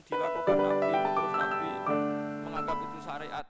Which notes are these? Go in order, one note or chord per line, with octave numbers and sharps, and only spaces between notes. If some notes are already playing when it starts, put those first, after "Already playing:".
B4
E5
B4
D3 G3 D4 D5
B4
D5
E5
G5
A5
D6
E6
G6
E6
D3 A3 D4 D6
E6
B5